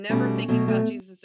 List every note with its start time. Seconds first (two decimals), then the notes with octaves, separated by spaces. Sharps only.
0.09 B2 G3 A3 C#4
0.48 B2 F#3 A3
0.68 A3